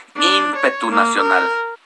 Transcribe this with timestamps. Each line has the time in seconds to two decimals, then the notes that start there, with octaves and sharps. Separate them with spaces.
0.16 D4
0.56 C#5
0.90 A#3
1.19 A#4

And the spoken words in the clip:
ímpetu nacional.